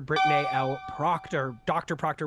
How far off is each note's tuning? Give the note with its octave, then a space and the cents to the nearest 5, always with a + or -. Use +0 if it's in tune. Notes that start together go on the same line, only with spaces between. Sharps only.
G5 -45 D6 +0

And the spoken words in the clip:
Brittnay L. Proctor. Dr. Proctor,